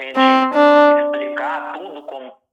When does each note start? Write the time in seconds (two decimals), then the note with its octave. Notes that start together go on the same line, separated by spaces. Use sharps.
0.16 C4
0.54 D4